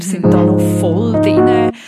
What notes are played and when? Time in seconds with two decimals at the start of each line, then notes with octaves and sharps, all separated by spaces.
0.23 G#2 F3 G#3 D#4
1.14 D#4
1.37 F#4